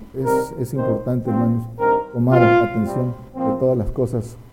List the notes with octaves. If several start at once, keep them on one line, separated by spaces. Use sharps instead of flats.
C3 D#3 G3 C4 A#4
C3 D#3 C4 C5
G2 F3 C4
G2 D#3 C4 A#4
A#2 F3 C4 F4
C3 G3 C4
A#2 F3 C4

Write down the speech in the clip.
Es, es importante, hermanos, tomar atención de todas las cosas